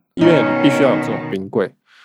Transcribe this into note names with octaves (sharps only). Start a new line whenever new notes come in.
B2 D#3 C#4 D#4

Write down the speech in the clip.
医院里必须要有这种冰柜。